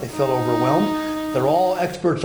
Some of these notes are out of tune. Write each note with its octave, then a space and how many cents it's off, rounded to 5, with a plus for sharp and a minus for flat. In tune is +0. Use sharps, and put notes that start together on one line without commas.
D#4 +0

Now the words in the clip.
they feel overwhelmed. They're all experts